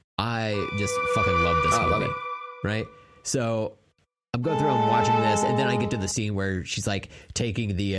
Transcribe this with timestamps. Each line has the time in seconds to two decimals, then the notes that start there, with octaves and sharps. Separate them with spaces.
0.52 B4 D6
4.45 G#3 A4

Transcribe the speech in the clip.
I just fucking love this Oh, movie. love. Right? So I'm going through. I'm watching this, and then I get to the scene where she's like taking the